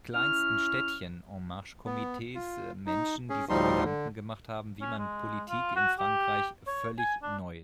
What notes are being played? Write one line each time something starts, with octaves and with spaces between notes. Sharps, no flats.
C#4 E4 F6
B3
F4
D#4
C#4 G#4
D2 A2 F3 G3 D#4 C6
D3
C#4
G#3
F4
F#4
G4
C#5
G#5
D4